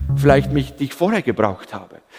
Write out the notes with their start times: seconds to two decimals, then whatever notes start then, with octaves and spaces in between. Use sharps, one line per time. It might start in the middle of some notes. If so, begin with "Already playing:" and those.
Already playing: C#2
0.09 C#3
0.29 C2 G3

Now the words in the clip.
vielleicht mich dich vorher gebraucht habe.